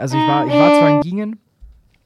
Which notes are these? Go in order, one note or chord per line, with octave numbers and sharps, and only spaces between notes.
D#4
D4